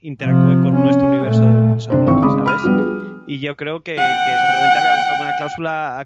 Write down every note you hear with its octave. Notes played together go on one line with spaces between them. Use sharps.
C3 F3
C#4
A#2 A3
C3 D4 C5
G#1 E3 C4 C#6
C#3 G#3 B5 D6 D#6
B5 F6 D#7
F3 G3 B3 D4 F#4
G#4
F#5 G5